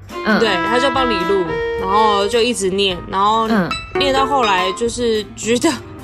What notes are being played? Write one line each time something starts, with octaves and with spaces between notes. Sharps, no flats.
F4
E4
E4
A#4
A#4
E6
F#4
A4
D#6
C6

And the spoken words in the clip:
嗯，对，他就帮你录，然后就一直念，然后念到后来就是觉得